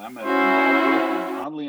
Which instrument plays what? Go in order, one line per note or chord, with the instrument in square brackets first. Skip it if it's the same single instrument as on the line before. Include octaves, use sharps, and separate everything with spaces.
[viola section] C#4 E4 F#4 [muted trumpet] C5